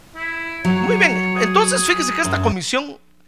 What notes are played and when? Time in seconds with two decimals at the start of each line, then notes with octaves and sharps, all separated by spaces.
0.15 E4
0.65 F#3 C#5
1.35 G#4
2.24 F#2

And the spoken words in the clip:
Muy bien, entonces fíjese que esta comisión,